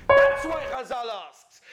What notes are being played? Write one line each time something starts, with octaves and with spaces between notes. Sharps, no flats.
C#5